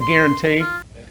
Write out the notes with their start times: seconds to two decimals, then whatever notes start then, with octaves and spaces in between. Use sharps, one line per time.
0.01 C6
0.61 F4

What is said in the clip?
guarantee.